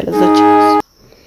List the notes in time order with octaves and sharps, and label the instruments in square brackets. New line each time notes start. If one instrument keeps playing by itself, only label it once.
[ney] D#4 [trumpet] G#4